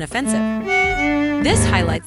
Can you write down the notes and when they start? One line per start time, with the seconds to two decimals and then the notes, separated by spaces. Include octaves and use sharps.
0.23 A3
0.64 G4 F#5
0.98 D4
1.46 D#2 G#2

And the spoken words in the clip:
offensive. This highlights